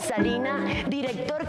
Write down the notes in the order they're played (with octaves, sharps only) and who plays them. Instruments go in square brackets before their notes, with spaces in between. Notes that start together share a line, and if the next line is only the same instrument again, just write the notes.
[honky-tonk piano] G#2 G3 D4 E4 G#6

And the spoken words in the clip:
Salina, director